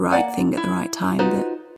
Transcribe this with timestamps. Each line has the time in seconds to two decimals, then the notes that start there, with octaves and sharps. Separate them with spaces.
0.11 A#3 D5 F#5 G#5
0.57 E4
1.19 D#4 F4 F#4 B4 C5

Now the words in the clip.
right thing at the right time that